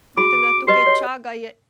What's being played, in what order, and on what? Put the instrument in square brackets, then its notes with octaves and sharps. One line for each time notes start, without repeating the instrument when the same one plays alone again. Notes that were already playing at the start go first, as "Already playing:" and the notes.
[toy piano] F#4 G#4 B5 [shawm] D6
[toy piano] G4 B4 D#5 [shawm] C6
[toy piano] C#5